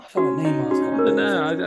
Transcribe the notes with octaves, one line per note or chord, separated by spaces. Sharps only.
C#4 F#4
D#4 D#5
C#4 F#4
D#4
C#4
A#4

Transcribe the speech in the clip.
I feel like Neymar's got. I don't of- know.